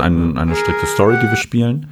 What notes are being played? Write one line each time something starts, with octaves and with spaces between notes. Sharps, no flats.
G#4 A#4
G4 F#5